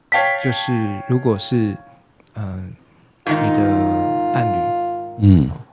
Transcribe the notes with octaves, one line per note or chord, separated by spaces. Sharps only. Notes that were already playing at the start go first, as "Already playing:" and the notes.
C#5 F5 G5 A5 B6
G#2 D#3 D#4 F4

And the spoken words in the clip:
就是如果是嗯、呃、你的伴侣，嗯。